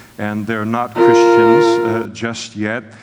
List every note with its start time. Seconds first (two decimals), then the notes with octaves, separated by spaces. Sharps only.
0.95 F4 A#4